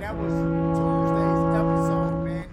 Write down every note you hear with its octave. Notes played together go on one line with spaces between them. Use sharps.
E3 C#4